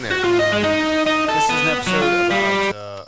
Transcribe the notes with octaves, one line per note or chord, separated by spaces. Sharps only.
F#4
F4
D#5
G#3
D#4
D#4
A4
B3
F#3
F4
G3